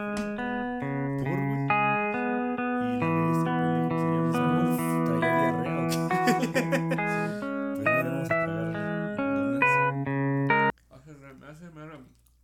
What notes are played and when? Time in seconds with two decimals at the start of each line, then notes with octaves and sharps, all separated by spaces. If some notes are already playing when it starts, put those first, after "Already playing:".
Already playing: G#3
0.38 B3
0.82 C#3
1.26 C#3
1.70 G#3 G#4
2.14 B3
2.58 B3
3.02 E3
3.46 B3
3.91 E3
4.34 B3
4.79 E3
5.22 B3 E4
5.66 E3
6.10 E3 F#4
6.54 E3
6.98 G#3 G#4
7.42 C#4
7.86 E3 D#5
8.30 E3 E5
8.75 G#3
9.19 C#4
9.62 C#3 B4
10.06 C#3
10.50 G#3 A#4